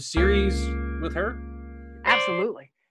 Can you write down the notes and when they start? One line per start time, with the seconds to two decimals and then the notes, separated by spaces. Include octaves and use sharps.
0.17 C#2 A#3
2.07 C5 D5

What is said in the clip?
series with her? Absolutely.